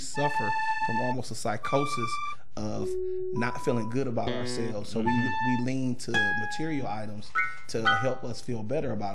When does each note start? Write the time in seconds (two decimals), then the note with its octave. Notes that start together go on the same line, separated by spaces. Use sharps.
0.16 A5
1.64 D6
2.76 F#4
3.36 B5
4.27 B2
5.07 A5
6.14 G#5
7.35 E6 F#6 A#6 C7 C#7
7.85 G5 D#6 E6 F#6 B6 G7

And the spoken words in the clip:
suffer from almost a psychosis of not feeling good about ourselves. So we we lean to material items to help us feel better about